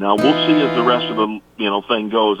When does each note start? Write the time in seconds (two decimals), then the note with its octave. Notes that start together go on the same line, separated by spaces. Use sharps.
0.18 E3 B3 D#4 F4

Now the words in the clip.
Now we'll see as the rest of the you know thing goes.